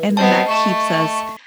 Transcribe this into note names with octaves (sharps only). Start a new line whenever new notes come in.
B3 C4 D#5 A5
A3 C#6